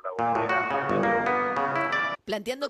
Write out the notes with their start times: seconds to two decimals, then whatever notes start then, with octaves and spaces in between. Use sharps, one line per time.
0.19 A#2
0.35 A2
0.49 F#4
0.71 C#3
0.89 G1
1.03 A#3
1.26 B3
1.56 C#3
1.76 E4
1.93 D5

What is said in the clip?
la vocera, hablé yo. Planteando